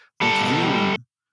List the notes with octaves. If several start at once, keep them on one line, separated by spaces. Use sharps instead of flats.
G3 A4
B2
G3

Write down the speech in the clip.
Wat wil je?